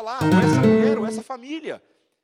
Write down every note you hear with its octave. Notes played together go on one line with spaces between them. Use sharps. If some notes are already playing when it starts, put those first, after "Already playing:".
D#3
F#3
D#3
C3
A3